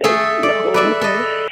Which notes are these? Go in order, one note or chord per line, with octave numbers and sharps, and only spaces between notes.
A3 G#4 A4
D5
B4 D5 E5
A4 D#5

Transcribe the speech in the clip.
נכון. אוקיי.